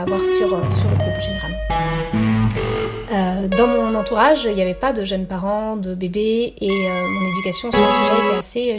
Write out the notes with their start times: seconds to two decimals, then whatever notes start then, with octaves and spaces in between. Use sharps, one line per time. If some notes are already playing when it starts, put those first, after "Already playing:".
0.07 F#4
0.63 C#2 G2
1.00 D#5
1.70 B4 G#5
2.13 A2
2.56 G4 A4
3.52 A#4 C#5
6.69 C#6 C7
7.73 G#3 B3 G#4 C#5 B5 E6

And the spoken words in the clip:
avoir sur, sur le couple généralement. dans mon entourage, il n'y avait pas de jeunes parents, de bébés, et mon éducation sur le sujet était assez